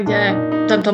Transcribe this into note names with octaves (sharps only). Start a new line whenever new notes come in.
A#2 D4
D#4
A#2
D#4